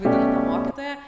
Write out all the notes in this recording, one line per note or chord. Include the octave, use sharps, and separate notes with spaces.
B2 A3 C#4 G4 D5